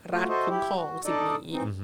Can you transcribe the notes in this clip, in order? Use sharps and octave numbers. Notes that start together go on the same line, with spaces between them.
A3 F4 F#4
F#4 A4 C5 D#5 E5
E4 G4
F#4
D4 D#4 A4 D5 D#5
E3 C4 D#4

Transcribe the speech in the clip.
รัฐคุ้มครองสิ่งนี้